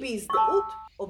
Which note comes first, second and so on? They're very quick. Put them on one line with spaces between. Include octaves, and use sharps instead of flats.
C#6 E6 A5